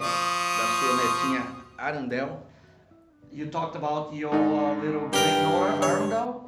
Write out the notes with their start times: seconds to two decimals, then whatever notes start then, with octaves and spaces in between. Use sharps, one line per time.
0.01 F3 C#6 D#6
4.32 G#2 D#3 D#4
5.13 G2 G4 A#4 G5
5.82 C#5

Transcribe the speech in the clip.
Yes. da sua netinha Arandel. You talked about your uh, little granddaughter, Arundel.